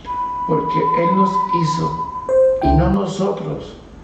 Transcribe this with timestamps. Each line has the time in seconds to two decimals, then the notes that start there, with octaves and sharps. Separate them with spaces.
0.07 B5
2.29 C5
2.62 C#2 E4 G5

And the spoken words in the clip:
porque Él nos hizo y no nosotros